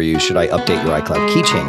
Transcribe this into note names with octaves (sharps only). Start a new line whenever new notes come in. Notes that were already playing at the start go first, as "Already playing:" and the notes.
F#4
B3
A3
B3
A3
G#3
G#3
F#3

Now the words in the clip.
you. Should I update your iCloud keychain?"